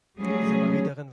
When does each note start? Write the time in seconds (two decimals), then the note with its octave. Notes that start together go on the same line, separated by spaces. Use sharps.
0.19 F#3 G3 A3 C#4 G#4